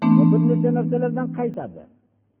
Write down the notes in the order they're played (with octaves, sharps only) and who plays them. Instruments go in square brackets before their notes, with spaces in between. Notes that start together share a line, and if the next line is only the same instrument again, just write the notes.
[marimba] E3 A3 B3 C4 D4